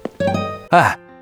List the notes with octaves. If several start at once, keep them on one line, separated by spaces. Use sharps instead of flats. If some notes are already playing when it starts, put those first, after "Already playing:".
C#5
G5
D#5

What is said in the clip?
哎。